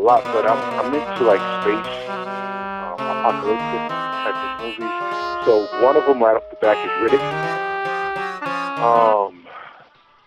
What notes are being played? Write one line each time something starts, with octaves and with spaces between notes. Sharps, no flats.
C3
B2
A#2 B3
C4
B3
C3
A#2
B2 A#3
B3
A#2 A#3
G3
A2 F#3
B2
A#2
B2
B2
G3
F#3
G3
C3 A3
C#3
A#3
D#3
E3 C4
A3
A3
A3
A3 F4
G3
G#3
G#3
F#4
F#3 G#4
A4
C#3 G#4
D3
D#3 G4
E3
F3
F3
F#3
D4
F3 C#4
D#3
E3 B3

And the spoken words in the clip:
lot, but I'm I'm into like space, um, apocalyptic type of movies. So one of them right off the back is Riddick. Um,